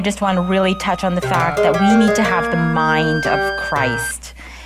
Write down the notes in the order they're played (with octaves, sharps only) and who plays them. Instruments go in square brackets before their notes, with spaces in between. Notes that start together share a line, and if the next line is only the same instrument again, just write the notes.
[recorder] D#6
[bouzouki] C3 [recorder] G6
[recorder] F6
[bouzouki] C3
D3
G#3
[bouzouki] G3 [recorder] G#6
[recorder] G6
[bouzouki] A#3
[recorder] G#6
[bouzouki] G#3
A#3
[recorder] G6
[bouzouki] G3
[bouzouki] A#2 [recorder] G6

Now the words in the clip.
just want to really touch on the fact that we need to have the mind of Christ.